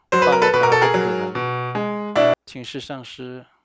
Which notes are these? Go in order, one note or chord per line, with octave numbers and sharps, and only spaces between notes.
F#3 C5
B4
A#4
A4 B4
B2 B4
A#4
A4
G#4 A#4
F#3
B2
G#3
B2 D4 E4